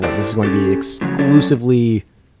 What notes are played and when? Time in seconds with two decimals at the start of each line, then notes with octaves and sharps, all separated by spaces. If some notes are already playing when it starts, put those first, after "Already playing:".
0.03 E4 G4 A4 C5 D5
0.43 C#4 G4 A4
1.01 A2 C#3 F3 F#3
1.19 F#3 C#4 D4 A4 C#5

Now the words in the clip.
one. This is going to be exclusively